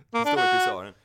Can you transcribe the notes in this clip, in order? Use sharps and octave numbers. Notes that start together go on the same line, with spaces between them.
A#3
D4
F#4